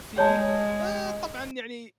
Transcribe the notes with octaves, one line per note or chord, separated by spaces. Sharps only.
G#3 C#5 A5 A#5